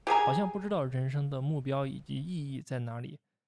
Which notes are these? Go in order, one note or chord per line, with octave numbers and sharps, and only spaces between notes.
G4 G#4 G#5 A#5